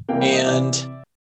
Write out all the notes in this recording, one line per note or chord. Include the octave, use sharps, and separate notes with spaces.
C3 E3 G3 A#3 F5 G5
F5 G5
D#5 F5
C3 E3 D5 E5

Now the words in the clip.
And